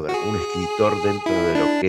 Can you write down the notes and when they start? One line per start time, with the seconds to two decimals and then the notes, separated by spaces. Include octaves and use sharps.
0.09 F#4
0.14 G#4
1.26 E4
1.55 D4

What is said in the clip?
ver, un escritor dentro de lo que